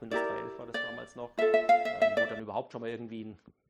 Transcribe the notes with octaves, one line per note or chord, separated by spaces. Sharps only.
E4 G4 A#4 D5
D5
F4 A4 E5
E5
F5
E5
E5
D5